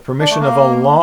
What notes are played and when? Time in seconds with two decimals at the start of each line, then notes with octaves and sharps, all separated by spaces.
0.20 D4
0.30 A3
0.41 A#3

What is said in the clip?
permission of Allah